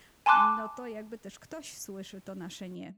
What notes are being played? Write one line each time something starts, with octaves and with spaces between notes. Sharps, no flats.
G#5 A5 C6 D6 F#6